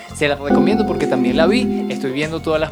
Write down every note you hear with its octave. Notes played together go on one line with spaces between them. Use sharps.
G#3 B3 C4 F4 G4 F#5